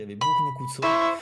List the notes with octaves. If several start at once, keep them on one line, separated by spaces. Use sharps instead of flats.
B5
E4 C5 C#6